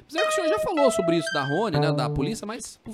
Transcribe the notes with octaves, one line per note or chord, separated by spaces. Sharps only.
D#5
E5
G6
D3